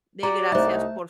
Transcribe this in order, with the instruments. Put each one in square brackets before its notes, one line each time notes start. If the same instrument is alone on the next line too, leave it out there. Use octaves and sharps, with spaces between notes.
[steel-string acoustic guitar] F#4 G4 [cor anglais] D5 [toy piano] A#5
[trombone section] C2 D#4 [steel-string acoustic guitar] A3 A5 [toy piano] C5 E5